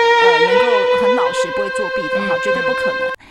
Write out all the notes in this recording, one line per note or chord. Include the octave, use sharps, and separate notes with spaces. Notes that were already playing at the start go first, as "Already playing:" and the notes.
Already playing: A#4
B4
C5